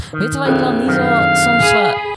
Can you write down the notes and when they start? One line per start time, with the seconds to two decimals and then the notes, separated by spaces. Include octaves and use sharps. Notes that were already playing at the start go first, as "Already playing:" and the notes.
0.13 D#3
0.46 A#1 F2
0.87 F#2 D#3 F5
1.58 G#4 B5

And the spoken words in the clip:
Weet je wat ik wel niet zo soms wat